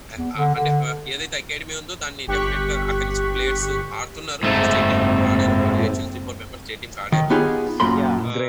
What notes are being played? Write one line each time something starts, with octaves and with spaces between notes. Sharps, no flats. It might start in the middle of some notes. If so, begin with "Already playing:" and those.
E2
D3
D3
G1 G4 C#6 F#6 B6
F#1 G#2 A3 C4
D#3
B3 D#4 F4 G4 G#4
F#2 A#2 B5 C6